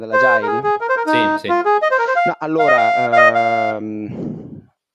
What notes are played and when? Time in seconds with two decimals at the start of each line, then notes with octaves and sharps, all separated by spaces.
0.13 C5
0.42 A#4
0.47 G#4
0.63 G#4
0.81 A#4
0.89 C5
0.97 A#4
1.06 D#4
1.49 F4
1.65 G#4
1.82 D#5
1.91 C5
1.99 A#4
2.08 C5
2.16 F5
2.59 F5
2.68 D#5
2.77 F5
3.12 F5
3.17 D#5
3.35 F5